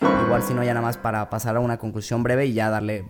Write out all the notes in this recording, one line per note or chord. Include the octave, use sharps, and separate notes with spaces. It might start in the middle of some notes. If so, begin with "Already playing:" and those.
G2 D#3 C4 B4 C#6